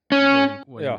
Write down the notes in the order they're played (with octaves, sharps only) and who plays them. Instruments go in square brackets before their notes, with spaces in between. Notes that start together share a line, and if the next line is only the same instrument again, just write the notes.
[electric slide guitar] C#4